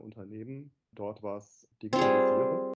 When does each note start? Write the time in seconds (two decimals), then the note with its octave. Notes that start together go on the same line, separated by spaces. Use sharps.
1.93 C4
1.96 F4
1.99 G#4
2.01 G3